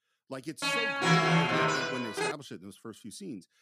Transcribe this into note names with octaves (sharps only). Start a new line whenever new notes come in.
C#4
E3 A#3 F#4
E2 C#3
A2 C3 D#3
B4
G4 G#4